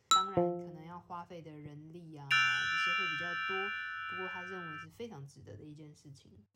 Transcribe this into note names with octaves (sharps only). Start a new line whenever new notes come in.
E6
F3
E6 F#6 G6 A6 D7 F7